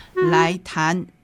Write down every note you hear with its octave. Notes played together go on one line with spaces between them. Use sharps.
F#4
F4
F#4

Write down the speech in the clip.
来谈